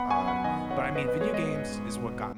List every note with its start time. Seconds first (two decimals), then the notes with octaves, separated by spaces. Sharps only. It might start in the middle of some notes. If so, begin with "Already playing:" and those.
Already playing: B3 F#5 B5
0.11 G#5 C#6
0.19 F#2
0.28 F#5 B5
0.44 D#3 D#5 G#5
0.71 F#2 C#5 F#5
0.95 B3 B4 D#5
1.08 B4 D#5
1.21 G#3 G#4 C#5
1.34 B4 D#5
1.46 G#2
1.71 G#2
1.97 B2